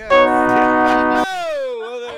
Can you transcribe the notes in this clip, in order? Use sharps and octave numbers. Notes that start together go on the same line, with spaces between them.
B3 D#4 F#4 C#5